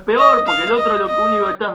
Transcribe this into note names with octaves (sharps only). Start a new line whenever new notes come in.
D#5
F5
D#5
D#5